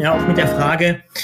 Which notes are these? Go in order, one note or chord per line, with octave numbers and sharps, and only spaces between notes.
D#2 C#3 F3 G#3 F5
D#5